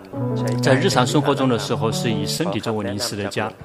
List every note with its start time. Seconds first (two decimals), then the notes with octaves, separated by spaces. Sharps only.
0.12 B2 C#4
0.21 B3
0.31 A3
0.39 B3
0.92 C#3
1.71 D3
1.92 F#3
2.10 A3